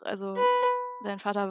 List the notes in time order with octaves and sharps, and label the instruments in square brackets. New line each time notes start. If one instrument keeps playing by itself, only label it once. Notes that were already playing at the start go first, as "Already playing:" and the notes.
[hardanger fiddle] B4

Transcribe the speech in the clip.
also sein Vater